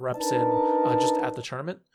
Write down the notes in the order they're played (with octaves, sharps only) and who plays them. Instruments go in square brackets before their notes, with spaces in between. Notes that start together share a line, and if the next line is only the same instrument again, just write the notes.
[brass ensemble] D4 D#4 A#4 B4 D5 A5